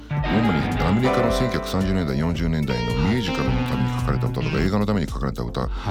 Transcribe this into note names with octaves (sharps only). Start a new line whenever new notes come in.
D3
G3 A#3 D#4 F#4 D#5
A#3 G#4
F2 G#2 B3
C3 G#3 G#4
G3 C4 B4 D5 E5 F#5
A#4
C4
B2
D#3